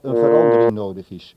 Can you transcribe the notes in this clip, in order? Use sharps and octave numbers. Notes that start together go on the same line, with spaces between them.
A#2